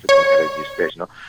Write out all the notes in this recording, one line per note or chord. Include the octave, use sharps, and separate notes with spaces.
C#5